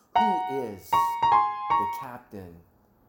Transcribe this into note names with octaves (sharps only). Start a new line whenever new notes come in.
F#5 A#5
A#5 C#6
A#5
G#5 C6
A#5 C#6